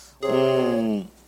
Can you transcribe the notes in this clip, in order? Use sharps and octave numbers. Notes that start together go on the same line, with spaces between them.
C3 G#4 C#5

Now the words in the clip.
um,